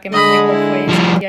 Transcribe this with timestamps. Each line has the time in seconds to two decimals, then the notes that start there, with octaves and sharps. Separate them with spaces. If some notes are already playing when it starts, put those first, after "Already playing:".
0.12 D3 G#3 D#5 B5
0.48 E4
0.89 F3 G3